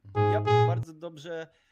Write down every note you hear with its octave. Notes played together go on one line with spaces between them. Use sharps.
G#2 G#4
A#2 G#4